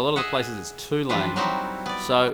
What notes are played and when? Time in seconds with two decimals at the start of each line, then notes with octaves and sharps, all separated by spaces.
0.16 G#4 D#5 E5 F#5
1.09 E3 F3 C4 D4 B4
1.36 F#3 G3 C4 D#4 E4 F#4
1.86 B3 D5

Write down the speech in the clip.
lot of the places it's two lanes. So